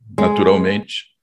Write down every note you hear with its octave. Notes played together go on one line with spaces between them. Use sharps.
G#3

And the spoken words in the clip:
naturalmente,